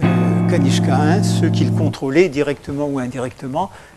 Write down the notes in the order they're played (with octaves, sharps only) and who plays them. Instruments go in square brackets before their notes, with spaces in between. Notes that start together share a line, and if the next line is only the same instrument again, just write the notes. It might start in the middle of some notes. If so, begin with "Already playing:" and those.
[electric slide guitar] A2 F3 D#4 F#4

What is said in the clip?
Kanishka I, ceux qu'il contrôlait directement ou indirectement,